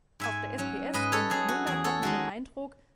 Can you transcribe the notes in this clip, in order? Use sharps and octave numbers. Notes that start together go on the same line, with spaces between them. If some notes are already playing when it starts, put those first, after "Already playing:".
G#2 E5 G#5
F#3 C#4
G#2 B4 D#5
A4 C#5
F#3 C#4 G#4
F#4
E2 G#4
A4 C#5
D#3 G#3 D#4 F#4